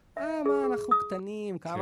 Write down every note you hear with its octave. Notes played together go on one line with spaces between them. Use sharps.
E5
G#4
G#4
D#6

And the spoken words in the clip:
אה, מה, אנחנו קטנים, כמה כן.